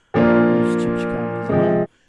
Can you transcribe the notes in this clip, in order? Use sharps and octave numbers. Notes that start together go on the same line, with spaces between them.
A#2 F3 A#3 D4 F4
C3 F3 G#3